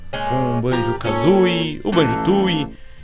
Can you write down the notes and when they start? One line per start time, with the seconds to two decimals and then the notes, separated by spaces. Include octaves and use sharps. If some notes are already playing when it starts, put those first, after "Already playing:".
0.13 A#2 G#3 C#4
0.71 F3 G4 A#4 A#5
1.04 A#2 C#4 A4 C#5
1.92 A1 E3 F3 A4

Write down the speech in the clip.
com o Banjo-Kazooie, o Banjo-Tooie,